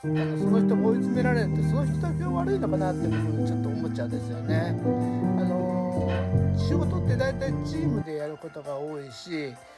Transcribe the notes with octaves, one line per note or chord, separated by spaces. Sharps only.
D#3
G3
C4
D#2
D#2
D#2
C4
D#3
A2
B3
A2
B3
A#1
B3
F#3
F#3
F#2
F#1
F3
F#1
D3
D3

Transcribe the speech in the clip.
あの、その人が追い詰められるって、その人だけが悪いのかなって僕ちょっと思っちゃうんですよね。あの、仕事って大体チームでやることが多いし、